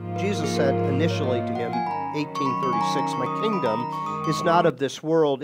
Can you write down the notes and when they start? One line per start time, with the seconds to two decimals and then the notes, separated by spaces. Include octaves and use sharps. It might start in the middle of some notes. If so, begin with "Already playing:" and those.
Already playing: G#2 F3 A#3 F4
0.16 B4
0.30 A#4
0.44 G#4
0.56 A#4
0.84 A#4
1.10 C#5
1.24 D#5
1.55 F#5
1.73 G#5
1.87 B5
1.91 D#3 F#3 C#4 A#5
2.35 C#6
2.46 B5
2.63 C#6
2.73 G#5
2.81 A#5
2.99 A#5
3.13 C#6
3.26 D#6
3.40 D#6
3.53 B5
3.66 A#5
3.80 A#5
3.93 C#6
4.06 F#2 D#3 G#3 D#6
4.24 C#6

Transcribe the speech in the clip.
Jesus said initially to him, 1836, My kingdom is not of this world.